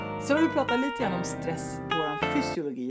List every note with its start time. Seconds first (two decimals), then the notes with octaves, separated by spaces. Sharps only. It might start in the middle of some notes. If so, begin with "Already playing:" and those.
Already playing: G#2 D#3 F#3 A#3 D4 A#4
0.37 B4
0.69 A#4
0.99 E2 C3 D#3 G3
1.91 G#4
2.22 F2 D3 F3 A3 A4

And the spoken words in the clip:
så har vi pratat lite grann om stress på vår fysiologi.